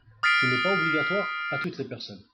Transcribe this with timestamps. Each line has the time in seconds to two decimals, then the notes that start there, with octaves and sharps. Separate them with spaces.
0.23 D#6 F6 A6 B6 C7 D7